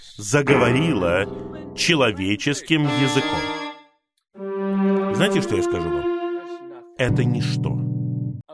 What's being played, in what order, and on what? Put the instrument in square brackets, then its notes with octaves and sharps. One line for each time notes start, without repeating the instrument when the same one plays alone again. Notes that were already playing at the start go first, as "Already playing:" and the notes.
[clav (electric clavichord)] B1 E2 G#2 C3
[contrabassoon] D3 [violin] D4 G#6
[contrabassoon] D#3
[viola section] G3
F4
[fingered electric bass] G#2 B2 D3 F#3